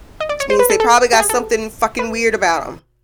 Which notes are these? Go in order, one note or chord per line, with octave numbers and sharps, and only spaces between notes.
D#5
D5
C#5
C5
B4
A4
A4
G4
G#4
A4
B4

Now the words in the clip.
Which means they probably got something fucking weird about them